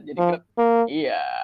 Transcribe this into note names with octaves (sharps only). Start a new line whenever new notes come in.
F3
A#3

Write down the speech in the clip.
Jadi Carrot iya